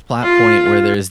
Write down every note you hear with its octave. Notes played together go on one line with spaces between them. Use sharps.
F4